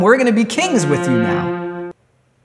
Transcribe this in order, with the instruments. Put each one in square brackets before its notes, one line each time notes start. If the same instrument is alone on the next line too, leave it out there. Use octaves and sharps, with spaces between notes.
[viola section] F3